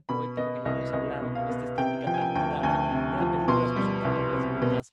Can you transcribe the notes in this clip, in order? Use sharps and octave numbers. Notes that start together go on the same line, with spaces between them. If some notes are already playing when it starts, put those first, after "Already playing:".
B2 B5
B3 D#5
C2 D#5
C2 D#5
B2
F5
B3
C3 G5
F3 G5
G#5
G5
D2 G5
D2 G#5
C3
F3
B2 C6
G3
C2
C4
B2